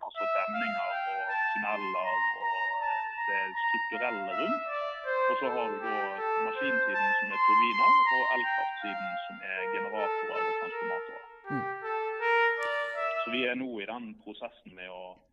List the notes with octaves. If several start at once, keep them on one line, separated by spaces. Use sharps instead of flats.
E5
F5
G5
A5
C6
A#5
A#5
A5
A#5
A#5
F5
E5
D5
C5
A4
G4
A4
C5
A5
C6
C6
A#5
G5
F5
A#4
A4
A4
A#4
G4
A4
A#4
D5
E5